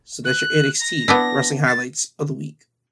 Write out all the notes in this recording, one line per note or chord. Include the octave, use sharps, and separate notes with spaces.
F#6
A#6
B3 D4 E4
A6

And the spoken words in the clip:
So that's your NXT wrestling highlights of the week.